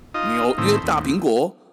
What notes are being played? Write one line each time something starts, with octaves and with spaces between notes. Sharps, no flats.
D#4 F4 D#5
A2 D#3 C4 E4
D#2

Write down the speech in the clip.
纽约大苹果